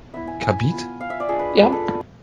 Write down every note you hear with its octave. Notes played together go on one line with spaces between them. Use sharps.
B3 E4 E5
G#5
G#5
B3 F4
F5
E5
D5
G#3 D4 F4 G#4
B4
B4
A4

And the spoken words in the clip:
Khabib? Ja.